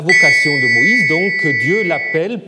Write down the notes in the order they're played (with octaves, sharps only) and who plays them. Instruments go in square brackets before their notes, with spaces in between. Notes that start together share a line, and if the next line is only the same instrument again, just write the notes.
[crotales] B6 C#7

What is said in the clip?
vocation de Moïse, donc Dieu l'appelle